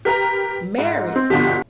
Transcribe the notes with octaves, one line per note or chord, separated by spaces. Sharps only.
G4 A#4 B4 A#5
G#2
C4
G1 B2 D3 F3 G4